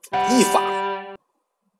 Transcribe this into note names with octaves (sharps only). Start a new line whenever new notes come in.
G3 F#5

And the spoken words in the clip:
一法，